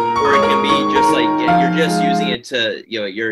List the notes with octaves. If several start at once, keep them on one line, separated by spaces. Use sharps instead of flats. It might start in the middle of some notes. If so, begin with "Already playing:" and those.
Already playing: A#2 A#4 A#5
C#6
D#6
G#3 C#5 C#6
A#4 A#5
D#3 C#5 C#6
A#4 A#5
D#3
F3 F4 F5
G#3